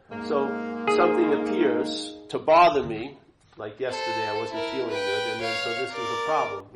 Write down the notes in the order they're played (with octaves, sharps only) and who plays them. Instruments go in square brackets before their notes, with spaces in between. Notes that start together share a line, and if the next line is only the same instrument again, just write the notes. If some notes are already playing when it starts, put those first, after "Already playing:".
[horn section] G#2 A#3
[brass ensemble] D#4 [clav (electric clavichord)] G#4
[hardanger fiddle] A4 C5
E4 A#4
B4 G5
C#5 F5
A#4 D5